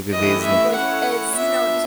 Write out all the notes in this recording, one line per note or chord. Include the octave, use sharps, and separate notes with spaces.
E3 A3 C#4 E4 G4 D#5
E5
C#4 E4 A4 C#5 F#5
B3 D4 F4 E5